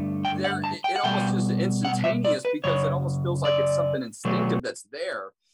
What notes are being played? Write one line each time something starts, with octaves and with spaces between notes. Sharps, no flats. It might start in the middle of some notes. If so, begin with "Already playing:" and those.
Already playing: G2 D3 A3
G5
F#5
A5
G5
F#5
B2 G3 G5
F#5
E5
D5
B4
F#2 C#3 C#5
D5
B2 F#3 A3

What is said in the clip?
there it almost is instantaneous because it almost feels like it's something instinctive that's there